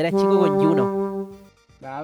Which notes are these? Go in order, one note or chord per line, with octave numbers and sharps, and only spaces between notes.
G3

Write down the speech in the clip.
era chico con Juno. No,